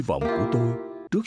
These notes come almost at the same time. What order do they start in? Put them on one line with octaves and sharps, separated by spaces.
A#3 G4 F4 E4